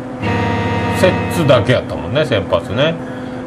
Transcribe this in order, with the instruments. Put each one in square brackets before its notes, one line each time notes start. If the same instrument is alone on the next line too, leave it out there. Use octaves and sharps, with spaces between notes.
[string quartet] F2 G#2 A#3 B3